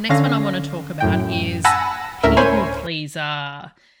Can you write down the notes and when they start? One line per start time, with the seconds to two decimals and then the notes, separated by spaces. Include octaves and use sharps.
0.09 D3 C#4 F5 A#6
1.00 F#2 A2 G5
1.64 F#5 G#5 A5 B5 E6 A#6
2.23 D2 A2 C#4 A#4 E5
2.37 C5 C#5 G#5 B5 C6